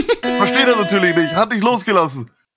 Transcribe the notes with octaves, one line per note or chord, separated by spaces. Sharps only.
B3 E4